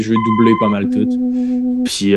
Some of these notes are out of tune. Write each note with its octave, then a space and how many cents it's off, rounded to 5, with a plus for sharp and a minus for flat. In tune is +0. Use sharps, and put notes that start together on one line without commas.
C6 -30
B3 +20